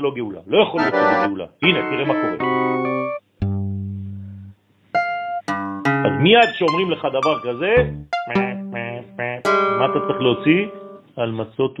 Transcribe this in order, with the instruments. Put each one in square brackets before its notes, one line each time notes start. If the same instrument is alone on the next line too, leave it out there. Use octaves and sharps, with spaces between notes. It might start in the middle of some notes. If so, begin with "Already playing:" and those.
[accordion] A2 B3 D#4 E5 A5 F6
F#3 A#3 D4 G4 B4 D5
[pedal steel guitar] D#4 F#4 A4 [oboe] C6
[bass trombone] D#4 [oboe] E4 [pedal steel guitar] A4
[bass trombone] C3 [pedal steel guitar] D#4 B5 [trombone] F#4 [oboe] C#6
[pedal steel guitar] D5
[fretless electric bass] G2
[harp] F5
[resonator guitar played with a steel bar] G2
C#3
[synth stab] A6
C6
D6
D2
F5
G3
[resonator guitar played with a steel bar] G3 G#3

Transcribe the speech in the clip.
לא גאולה. לא יכול להיות שזה גאולה. הנה, תראה מה קורה. אז מיד שאומרים לך דבר כזה, מה אתה צריך להוציא? על מצות